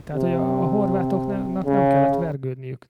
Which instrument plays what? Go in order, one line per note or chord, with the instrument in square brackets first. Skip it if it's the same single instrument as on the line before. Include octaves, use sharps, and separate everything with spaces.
[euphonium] C3
C#3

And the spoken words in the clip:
Tehát, hogy a, a horvátoknak nem kellett vergődniük.